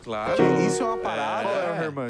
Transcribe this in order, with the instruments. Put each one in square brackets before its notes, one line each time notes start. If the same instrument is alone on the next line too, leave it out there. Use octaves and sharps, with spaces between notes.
[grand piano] C5
[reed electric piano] C#3 F3 C4 D#4 [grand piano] F#4 A#4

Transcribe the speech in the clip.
Claro! Porque isso é uma parada é o Harry Mudd?